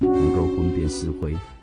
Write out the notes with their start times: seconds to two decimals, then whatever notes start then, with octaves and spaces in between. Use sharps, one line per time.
0.01 C#4 D4 F#4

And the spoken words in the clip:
能够分辨是非。